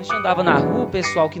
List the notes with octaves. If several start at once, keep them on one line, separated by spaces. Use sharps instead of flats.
D6 D#6 F#6 C#7
C5 G#5
F#2 B2 E3 F#3 G#3 D4
D6 A#6 C7 C#7 D#7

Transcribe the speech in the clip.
a gente andava na rua, o pessoal que